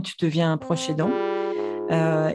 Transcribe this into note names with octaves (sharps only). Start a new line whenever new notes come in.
C4
G3 F4 G#4 B5
G#2
E3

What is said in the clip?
tu deviens un proche aidant. Euh,